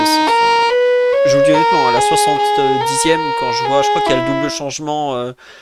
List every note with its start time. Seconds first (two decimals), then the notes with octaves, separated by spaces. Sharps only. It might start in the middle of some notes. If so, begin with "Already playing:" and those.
Already playing: D#4
0.28 A#4
0.70 B4
1.13 C#5
1.54 A#4
1.97 G#4
2.38 G#4
2.81 A#4
3.65 G#4
4.07 E4